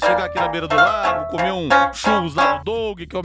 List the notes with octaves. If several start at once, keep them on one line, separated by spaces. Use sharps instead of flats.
E3 G3 A#3 D5
E3 G3 A#3
F3 A3 E5
F5
E5
F3 A3 C#4
C#3 F3
C#3 F3 C#4
D3 G3 C#4
D3 G3 C#4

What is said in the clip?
Chegar aqui na beira do lago, comer um churros lá do Doug, que é o